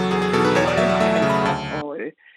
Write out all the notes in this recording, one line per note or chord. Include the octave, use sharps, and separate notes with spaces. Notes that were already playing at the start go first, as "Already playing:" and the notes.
Already playing: E2 C#3 F#3 A4
E2 G#4
G#4
B2 A4
B4
E2 C#5
D5
F#3 E5
F#5
A3 E5
E5
C#3
B5
D2 A5